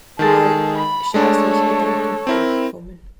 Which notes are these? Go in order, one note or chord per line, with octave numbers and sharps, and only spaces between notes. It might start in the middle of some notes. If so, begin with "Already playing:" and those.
D#3 G#3 G#4 A4 A6
B5
G#3 A3 D4 A4 C#5
C4 E4 A#4